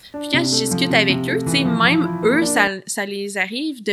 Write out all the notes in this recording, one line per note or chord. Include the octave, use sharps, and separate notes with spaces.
D4
C3
A3
F3
C3
C3
A3
E3
F3
F3
E4
A#3
D4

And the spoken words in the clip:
Puis quand je discute avec eux, tu sais, même eux, ça, ça les arrive de